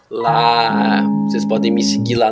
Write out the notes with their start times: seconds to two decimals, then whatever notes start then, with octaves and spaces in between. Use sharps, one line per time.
0.21 B5
0.27 D#3 G#5 A#5
0.70 G#3 C#4
1.13 D#3
1.55 G#3 C#4
1.98 A#2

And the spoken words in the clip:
Lá vocês podem me seguir lá